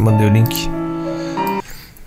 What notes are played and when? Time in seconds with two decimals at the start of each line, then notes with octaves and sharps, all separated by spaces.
0.08 C#4 A5
0.41 E3
0.73 E4
1.05 C#4
1.37 G3 A#5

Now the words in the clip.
mandei o link.